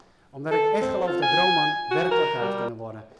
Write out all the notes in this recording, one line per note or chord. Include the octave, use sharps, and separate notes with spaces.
A4
C4
F4
G#5
F#4
A#4
G3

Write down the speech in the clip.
Omdat ik echt geloof dat dromen werkelijkheid kunnen worden.